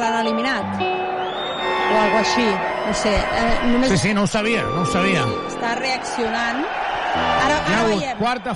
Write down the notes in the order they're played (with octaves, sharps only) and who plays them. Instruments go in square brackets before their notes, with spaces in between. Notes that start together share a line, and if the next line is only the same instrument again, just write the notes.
[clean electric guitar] A4
D5
G2
F#4
[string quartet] F#4 A#4 G#5 A5 C6 C#6
D#5 B5 C6
[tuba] F1 [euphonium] C4 [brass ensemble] A#4 [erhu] D6
[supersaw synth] E2 [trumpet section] D#4 B4 D5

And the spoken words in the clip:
l'han eliminat o alguna així, no sé eh, només Sí, sí, no ho sabia, no ho sabia. sí, està reaccionant ara, ara veiem quarta